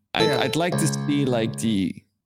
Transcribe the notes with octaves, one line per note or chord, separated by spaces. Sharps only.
A4
C#2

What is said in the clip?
I'd, Yeah. I'd like to see like the